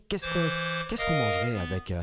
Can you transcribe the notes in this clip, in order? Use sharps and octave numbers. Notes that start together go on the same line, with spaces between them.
E3 C5 D6 G#6
A#4 D#5 F5 D#6
B3